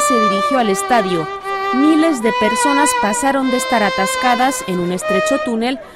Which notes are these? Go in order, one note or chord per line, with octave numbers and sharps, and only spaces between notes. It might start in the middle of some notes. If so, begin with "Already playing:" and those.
Already playing: D5
G4
G4
B4
C5
D#5